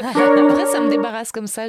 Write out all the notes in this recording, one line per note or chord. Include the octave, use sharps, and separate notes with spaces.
D4 A#4 C#5